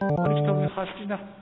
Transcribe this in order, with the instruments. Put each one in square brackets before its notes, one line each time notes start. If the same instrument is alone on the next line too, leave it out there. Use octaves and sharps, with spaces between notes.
[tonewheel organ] G3
D3
F3
D3